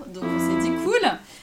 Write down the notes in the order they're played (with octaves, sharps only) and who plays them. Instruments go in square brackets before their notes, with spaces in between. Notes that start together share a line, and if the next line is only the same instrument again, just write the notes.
[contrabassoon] F2 [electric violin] E4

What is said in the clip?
Donc on s'est dit, cool,